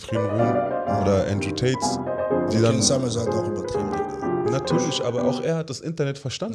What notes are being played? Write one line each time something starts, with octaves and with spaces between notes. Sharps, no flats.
C5
B4 D5
D#5
D2 C3 G3 B3 D5 F5
D5 F5
F5
C5 D#5
G#2 G3 C4 D5 F5
G2 D#3 G3 C4
B5
F2 C3 G3 B3 F5 G#5
C5 D#5
C5 D#5
F2 D3 F3 C4 G#4 C5
F2 D3 G3 B3
B4
G#2 F3 G#3 G#4 C5
B4
D#2 D3 G#3 G#4
G4
G#4
D2 C3 F3 C4 G4
G#4
C5
B2 G3 C4 G4 B4
B2 B3 G4 B4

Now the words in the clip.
Frieden ruhen, ja. oder Andrew Tates. Aber die dann- Summers hat auch übertrieben, Digga. Natürlich, aber auch er hat das Internet verstanden.